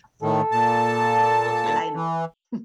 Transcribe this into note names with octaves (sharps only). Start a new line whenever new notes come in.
A2 D#3 A4
A#2 A5
E3